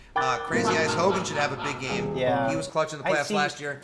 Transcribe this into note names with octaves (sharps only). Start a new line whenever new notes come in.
A#4 G5 B5 D6 F#6 A6
G#2 B2 A3 A#3 C4 F4
D#1 G#4
C3 C#5